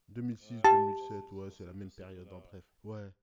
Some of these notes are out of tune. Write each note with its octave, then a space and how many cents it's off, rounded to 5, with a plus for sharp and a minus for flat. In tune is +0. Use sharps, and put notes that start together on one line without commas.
G4 +0 A5 +0